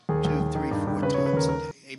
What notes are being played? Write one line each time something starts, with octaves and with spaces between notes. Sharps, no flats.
D#2 G#4
D#2
D#2
D#3
G2
G2
C#3 B4
C#3 C#5
B4
D#2 A#4
A#4